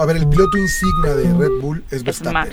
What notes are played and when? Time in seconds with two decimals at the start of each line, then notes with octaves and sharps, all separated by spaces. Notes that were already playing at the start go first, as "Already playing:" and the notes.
0.21 D3
0.37 D#6
0.55 A#6
0.84 D#6
1.04 A4
1.24 F3
1.44 G4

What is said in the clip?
A ver, el piloto insignia de Red Bull es Verstappen.